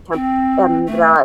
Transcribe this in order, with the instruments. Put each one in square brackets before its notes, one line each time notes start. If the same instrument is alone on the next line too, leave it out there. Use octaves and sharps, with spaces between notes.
[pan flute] C4
A3